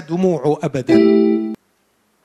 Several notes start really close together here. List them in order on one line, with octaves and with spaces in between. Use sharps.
E4 G4 A3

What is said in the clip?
دموعه ابدا.